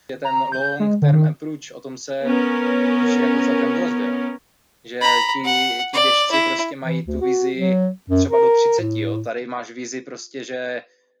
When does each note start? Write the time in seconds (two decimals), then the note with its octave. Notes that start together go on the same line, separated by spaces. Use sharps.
0.25 A#5
0.52 G6
0.80 G#3
1.02 D3
1.13 D#3
2.24 B3 C#4 A#4
5.01 A#5 B5
5.44 F#5
5.94 D5
6.31 E4
6.85 E3
7.07 D2
7.21 F#4
7.56 F#3
8.10 F#2
8.31 A#4
8.80 A2